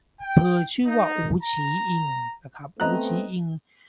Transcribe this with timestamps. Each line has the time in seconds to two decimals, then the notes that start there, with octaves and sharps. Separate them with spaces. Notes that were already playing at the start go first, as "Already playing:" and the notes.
0.21 G5
0.86 D#4
1.42 A#5
2.80 A3 B3 C4 D#5 A#5 F#6